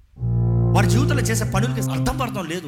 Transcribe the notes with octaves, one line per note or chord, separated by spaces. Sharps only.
A#1
C3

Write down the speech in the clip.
వారి జీవితంలో చేసే పనులకి అర్థం అర్థం లేదు.